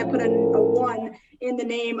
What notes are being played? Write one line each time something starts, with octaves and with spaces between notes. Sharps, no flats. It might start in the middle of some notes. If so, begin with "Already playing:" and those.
Already playing: A2 F3 A3 C#4
A#4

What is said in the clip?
I put in a one in the name